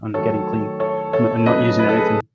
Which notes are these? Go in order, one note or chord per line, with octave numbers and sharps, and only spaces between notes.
D#3 F#3 A3 A4 C#5
A4 C#5
A4 C#5
C#3 F#3 A3 B4 D#5
B4
A4
G#4 B4